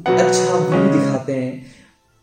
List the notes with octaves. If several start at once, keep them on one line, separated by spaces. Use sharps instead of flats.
B2 F#3 B3 F#5
C#3 G#3 C#4